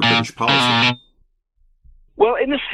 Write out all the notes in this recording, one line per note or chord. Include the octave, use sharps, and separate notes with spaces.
A#2
C#3
B2
A#2
B2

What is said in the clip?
British policy? Well, in a,